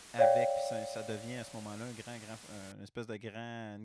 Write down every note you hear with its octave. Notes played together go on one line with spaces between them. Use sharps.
C#5 D5 F5 G5